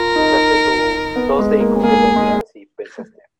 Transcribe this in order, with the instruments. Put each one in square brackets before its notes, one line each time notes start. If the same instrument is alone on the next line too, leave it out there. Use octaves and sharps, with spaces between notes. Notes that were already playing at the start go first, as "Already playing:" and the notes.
Already playing: [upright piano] F4 [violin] A#4
[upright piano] D#4
B3
G#3
A#3
[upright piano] A#3 [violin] G#4
[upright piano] G#3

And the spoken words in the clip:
usaste tu 2 de IQ que tenías y pensaste